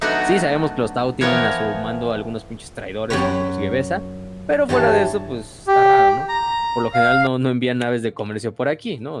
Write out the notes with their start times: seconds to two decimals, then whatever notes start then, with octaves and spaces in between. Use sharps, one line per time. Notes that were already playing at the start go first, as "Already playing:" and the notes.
0.01 F#3 A3 B3 D4 D#4 F#4
1.21 E3 F3 B3 A#4 C#5
3.10 F#2 F#3 F#4 B4 C#5
4.69 G2 E3 C#5 A5
5.67 G4
6.28 A#5
6.94 F5